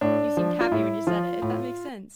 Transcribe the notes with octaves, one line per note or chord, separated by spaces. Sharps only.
A2 D4
F3
F4
A2 E4
F3 F4
A2